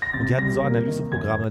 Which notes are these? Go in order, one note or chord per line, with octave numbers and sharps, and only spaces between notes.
A#6
C3 A6
G3 A#6
A#3
D#3
F#2 G#6